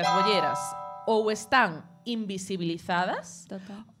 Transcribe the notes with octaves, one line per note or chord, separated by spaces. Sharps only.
D5 F#5 G5 B5 D#6 E6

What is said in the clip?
as bolleras ou están invisibilizadas Total.